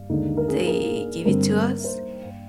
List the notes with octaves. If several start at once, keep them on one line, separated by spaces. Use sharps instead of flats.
D#2 D3 G#3 D#4
A#4
G#4
A#4
G2 D3 G3 C4 A#4
C5